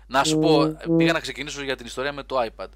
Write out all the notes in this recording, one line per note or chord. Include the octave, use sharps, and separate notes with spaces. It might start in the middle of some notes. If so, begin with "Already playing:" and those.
D#3
E3